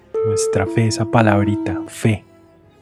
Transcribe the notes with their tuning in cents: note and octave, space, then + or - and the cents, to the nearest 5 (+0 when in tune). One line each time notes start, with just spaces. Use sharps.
A4 +15
E4 +25
E4 -25